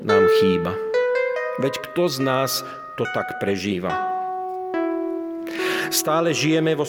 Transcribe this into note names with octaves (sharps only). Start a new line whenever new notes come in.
A4
B4
C5
D#5
D#5
F#5
F#4
E4
F#4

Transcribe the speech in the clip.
nám chýba. Veď kto z nás to tak prežíva? Stále žijeme vo